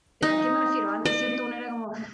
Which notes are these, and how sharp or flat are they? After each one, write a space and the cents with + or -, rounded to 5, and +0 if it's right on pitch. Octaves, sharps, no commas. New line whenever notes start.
D#4 +5
D5 +45